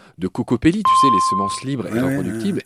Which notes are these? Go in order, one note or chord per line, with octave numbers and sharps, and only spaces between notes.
C6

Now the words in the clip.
de Cocopelli, tu sais, les semences libres et reproductibles.